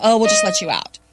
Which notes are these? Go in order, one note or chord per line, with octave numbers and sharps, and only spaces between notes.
D#5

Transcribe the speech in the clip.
Oh, we'll just let you out.